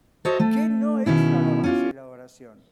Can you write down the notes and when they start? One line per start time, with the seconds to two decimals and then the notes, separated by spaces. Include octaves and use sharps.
0.25 F#4 A4 C5 C#5 D#5 E5
0.40 A3 A4
1.06 B2 D#3 C#4 E4
1.64 C#4 F4 G4